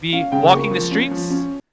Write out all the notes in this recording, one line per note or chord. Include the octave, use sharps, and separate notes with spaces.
C#4 F5
C#3 G5
A#3 C#6
F3
C#4
F3
C#4